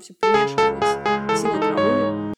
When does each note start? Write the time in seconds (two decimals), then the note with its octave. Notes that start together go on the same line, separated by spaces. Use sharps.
0.23 A4
0.34 C#3 G#4
0.58 C#2 A4
0.82 C#2 G#4
1.06 G#3 G#4
1.29 E3 A4
1.45 G#4
1.54 D#4
1.62 A4
1.77 G#2 C#5